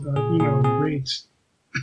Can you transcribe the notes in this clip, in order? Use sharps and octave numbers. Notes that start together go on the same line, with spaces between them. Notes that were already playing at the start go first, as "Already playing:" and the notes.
Already playing: C#3
A#2 G#4
A#2 G#4
C4 G#4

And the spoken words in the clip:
uh, you know, a great.